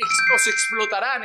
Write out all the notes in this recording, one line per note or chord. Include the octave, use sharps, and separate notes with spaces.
E6
D7
G6
C7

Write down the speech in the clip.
os explotarán,